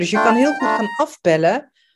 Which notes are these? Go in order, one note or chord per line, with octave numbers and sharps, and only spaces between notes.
A3 D4 F4 G5
A5
G5
A3 D4 F4 A#5